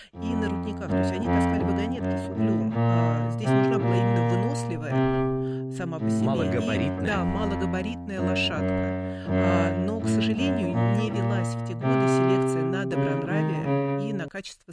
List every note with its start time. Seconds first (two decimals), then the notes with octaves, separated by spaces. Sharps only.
0.16 F2
0.89 F#2
1.26 F2
1.62 F2
1.99 F#2
2.35 A2
2.72 A#2
3.44 C3
3.80 A#2
4.90 C3
5.99 A2
6.36 F#2
6.72 F#2
7.08 F2
8.18 F#2
8.55 F#2
9.28 F#2
10.00 A2
10.37 F#2
10.73 A#2
11.09 A#2
11.82 C3
12.92 C#3
13.28 D#3
13.65 C#3